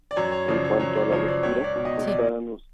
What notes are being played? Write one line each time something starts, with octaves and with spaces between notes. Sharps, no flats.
D5
F#2 C#5
C#5
C#3 F3 D5
C#5
F#2 C#5
D5
C#3 F3 C#5
D5
C#2 C#5
D5
B2
D#5
D5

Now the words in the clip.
en cuanto a la lectura se está